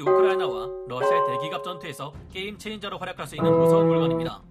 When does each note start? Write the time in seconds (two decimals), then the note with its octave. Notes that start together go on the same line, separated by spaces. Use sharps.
0.06 F#4 C#5 G5 D#6
1.00 G#4 C#5 G5 A#5 C6
3.39 E3